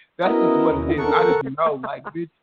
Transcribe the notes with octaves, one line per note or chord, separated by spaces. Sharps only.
B3 C#4 E4 F#4 A#4 D#5
D#2
A4 A#4 F#5 C#6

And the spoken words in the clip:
that's just what it is. I just know like bitch,